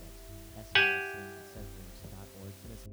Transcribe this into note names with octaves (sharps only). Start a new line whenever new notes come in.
G4 F#5 G#5